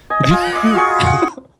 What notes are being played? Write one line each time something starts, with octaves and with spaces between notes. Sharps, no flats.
D#5 G#5
F4 G#5
D5 D#5
F4 F#4 G#4 C#6
F#5